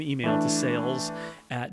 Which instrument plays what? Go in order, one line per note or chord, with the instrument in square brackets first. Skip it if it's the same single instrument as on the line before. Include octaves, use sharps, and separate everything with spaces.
[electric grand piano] E3 A3 D4